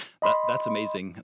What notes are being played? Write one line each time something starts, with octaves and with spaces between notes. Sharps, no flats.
D#5 B5 C6